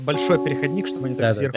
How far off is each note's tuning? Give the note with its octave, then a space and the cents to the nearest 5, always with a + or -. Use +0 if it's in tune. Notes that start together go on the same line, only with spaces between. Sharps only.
C#4 +30 F#4 +0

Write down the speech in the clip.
большой переходник, чтобы они так да, сверху...